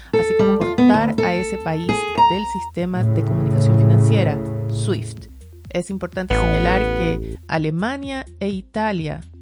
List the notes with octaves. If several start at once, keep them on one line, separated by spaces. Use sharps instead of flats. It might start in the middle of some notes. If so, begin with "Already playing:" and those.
A4
G3
F4
B3
D2
A4
G#4
A#5
A2 C#3
A1 B3